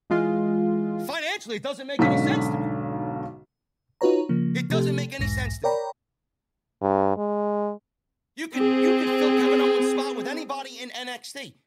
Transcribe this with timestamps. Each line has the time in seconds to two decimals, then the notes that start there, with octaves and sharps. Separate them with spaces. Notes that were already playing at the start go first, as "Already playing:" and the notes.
0.10 E3 G#3 F4
1.99 B1 G#2 D3 C#4 F5 B6
4.01 D#4 F4 F#4 B4 C#5 A#5
4.29 C#3 F3 A#3
4.70 C3 F3 A3 G4 A4
5.19 B1 E2 G#2 A#6
5.64 A#4 C#5 D5 G5 A#5 B5
6.82 G2
7.17 G#3
8.56 C4 G#4